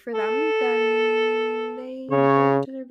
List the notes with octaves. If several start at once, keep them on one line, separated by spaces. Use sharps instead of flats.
A4
C#3 C#5